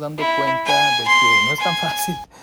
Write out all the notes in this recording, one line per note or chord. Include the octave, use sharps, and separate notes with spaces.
E4
G#5
C6
G#5